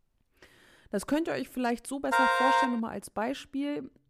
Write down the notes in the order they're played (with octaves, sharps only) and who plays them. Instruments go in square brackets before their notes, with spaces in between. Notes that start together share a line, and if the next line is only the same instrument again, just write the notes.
[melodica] A#4 C5 F5 A#5